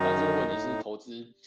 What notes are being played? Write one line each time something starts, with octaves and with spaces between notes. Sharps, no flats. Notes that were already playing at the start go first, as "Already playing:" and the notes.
Already playing: F#2 D#3 D#4
A2